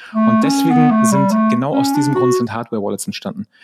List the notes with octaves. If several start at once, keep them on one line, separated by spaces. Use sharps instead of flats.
A3
C#4
B3
A3
G3
A3
C#4
D4
F#4